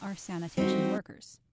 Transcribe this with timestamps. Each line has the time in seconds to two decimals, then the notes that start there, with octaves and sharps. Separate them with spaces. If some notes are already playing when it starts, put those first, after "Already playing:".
0.57 G3 C4 D#4 F#4